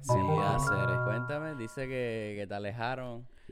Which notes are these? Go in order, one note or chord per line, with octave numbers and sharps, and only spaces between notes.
B2 B5
D#3
C#6
C#3
B2 F6